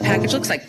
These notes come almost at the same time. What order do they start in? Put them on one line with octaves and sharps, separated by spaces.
G#2 B2 G#3 F3 A3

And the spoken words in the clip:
package looks like.